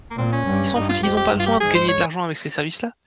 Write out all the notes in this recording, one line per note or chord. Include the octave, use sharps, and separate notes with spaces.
A#3
A#2 C4
C#4
G2
G2 D#4
F4
F2 G4
G4
G2
F4
G4
G#2 G#4
C5
C#5